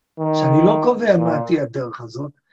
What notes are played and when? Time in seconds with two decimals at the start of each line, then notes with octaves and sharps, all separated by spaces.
0.19 D#3
1.18 A#2